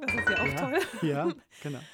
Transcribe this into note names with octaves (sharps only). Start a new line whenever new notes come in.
D7
A#6
F#6
E7
C#7